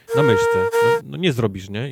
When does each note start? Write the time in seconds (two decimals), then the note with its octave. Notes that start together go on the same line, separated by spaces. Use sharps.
0.09 A#4
0.72 A#4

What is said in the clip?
na myszce? No, no nie zrobisz, nie?